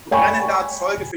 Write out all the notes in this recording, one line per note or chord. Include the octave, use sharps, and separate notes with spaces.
C#5 G5 G#5 B5 C#6